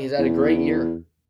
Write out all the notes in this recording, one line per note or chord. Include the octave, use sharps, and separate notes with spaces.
E2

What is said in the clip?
He's had a great year.